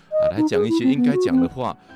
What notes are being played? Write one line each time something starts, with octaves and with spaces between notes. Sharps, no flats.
D#5
D#4
G#4
E4
C4
B3
F#4
C4